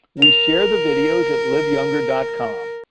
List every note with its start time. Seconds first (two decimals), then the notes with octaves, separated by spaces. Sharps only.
0.22 A#4 F7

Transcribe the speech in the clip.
We share the videos at liveyounger.com.